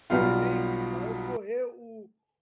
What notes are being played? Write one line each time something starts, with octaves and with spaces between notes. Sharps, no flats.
B1 B2 G3 B3 F4